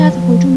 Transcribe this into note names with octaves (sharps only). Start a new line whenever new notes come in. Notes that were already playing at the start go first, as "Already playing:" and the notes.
Already playing: F3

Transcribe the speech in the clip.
از حجوم